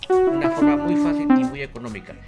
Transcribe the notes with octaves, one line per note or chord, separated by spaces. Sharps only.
F#4
E4
E4
D4
C4